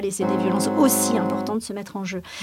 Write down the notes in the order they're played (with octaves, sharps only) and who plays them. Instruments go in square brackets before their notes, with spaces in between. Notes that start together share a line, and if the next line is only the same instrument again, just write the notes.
[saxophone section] G#2 F#3 C4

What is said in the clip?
laisser des violences aussi importantes se mettre en jeu.